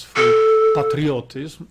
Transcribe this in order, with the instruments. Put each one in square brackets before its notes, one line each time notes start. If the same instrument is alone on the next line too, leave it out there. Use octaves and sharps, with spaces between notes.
[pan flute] A4